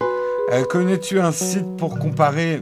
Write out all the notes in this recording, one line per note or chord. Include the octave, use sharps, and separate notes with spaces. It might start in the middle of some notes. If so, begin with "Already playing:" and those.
F#4 B4 G#5 C6
G#4
F#3
A#2 D3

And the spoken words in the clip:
Euh, connais-tu un site pour comparer?